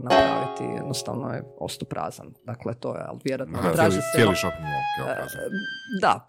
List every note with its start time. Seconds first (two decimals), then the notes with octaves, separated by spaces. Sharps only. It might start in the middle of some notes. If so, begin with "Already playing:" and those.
0.10 C#4 F#4 G#4 E5 G5
3.82 E5
4.64 G#5
5.12 G6
5.53 G6